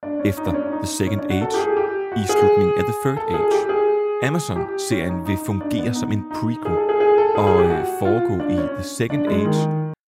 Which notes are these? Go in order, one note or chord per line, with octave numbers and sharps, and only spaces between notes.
D4
C#4
D#4
D4
C#4
D4
D#4
C#4
D4
F#4
A4
G4
G#4
G4
F#4
G#4
A4
G#4
G4
G#4
G4
C#4
D#4
D#4
D4
B3
D#4
D#4
G#4
A4
G#4
G#4
A4
G#4
G#4
G4
F#4
F4
D4
C#4
D4
G#3
D#3